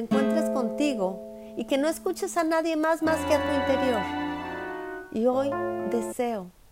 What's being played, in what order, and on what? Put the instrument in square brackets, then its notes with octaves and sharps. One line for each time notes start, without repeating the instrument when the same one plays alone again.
[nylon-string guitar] A3 G#4 C5 E5
[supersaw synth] F2 D4 A5 [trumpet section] C#4 [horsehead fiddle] F#5 B5
[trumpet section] D#4 F4 F#4
[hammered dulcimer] A2
F4
A4